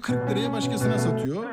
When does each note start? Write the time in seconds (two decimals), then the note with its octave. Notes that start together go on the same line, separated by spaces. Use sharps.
0.09 B2
0.27 C#4
0.45 C#4
0.62 B2
0.81 B2
0.98 A3